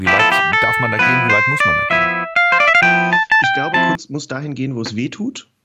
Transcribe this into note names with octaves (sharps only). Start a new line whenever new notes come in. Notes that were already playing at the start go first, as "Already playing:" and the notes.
F3 B3 E4 G4
A4
G4
A4
F3 B3 E4 B4
C5
D5
F3 B3 E4 E5
F5
C5
D5
E5
F5
F3 B3 E4 G5
A5
A5
G5
F3 C4 E4 A5